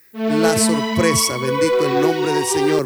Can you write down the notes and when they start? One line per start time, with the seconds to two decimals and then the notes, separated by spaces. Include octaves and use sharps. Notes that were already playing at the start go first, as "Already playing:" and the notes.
0.13 A3
0.57 B5
0.89 C#6
1.38 B4
1.70 F#4
2.13 A#5
2.44 G4